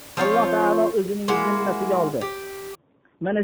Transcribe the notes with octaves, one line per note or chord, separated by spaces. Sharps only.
F3 C4 F4 C#5
G#3 A#3 E4 F#4
G4